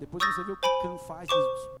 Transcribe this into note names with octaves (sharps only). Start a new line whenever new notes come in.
C#6 D#6 E6 G6 A6 A#6
C5 G#5 B5 D7 F#7
C5 C#6 D6 E7